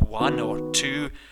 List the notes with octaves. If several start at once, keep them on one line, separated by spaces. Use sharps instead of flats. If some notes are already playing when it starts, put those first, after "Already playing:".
D#3 B3 F#4 B4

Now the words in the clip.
one or two,